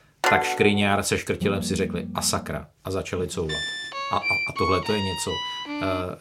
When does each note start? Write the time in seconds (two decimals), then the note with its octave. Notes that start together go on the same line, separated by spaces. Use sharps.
0.24 B2 D3
1.40 F#2 F3 G3 A#3
3.49 A6
3.94 C#5
4.23 D7
4.55 C#6
4.84 A#5
5.28 B5
5.67 D4